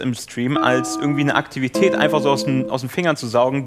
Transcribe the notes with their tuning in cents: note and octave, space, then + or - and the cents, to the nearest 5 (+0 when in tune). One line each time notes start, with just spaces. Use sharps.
E4 -40 F#5 +10 D6 +45
G#3 +40 E4 +0 C5 +0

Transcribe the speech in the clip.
im Stream, als irgendwie eine Aktivität einfach so aus den, aus den Fingern zu saugen,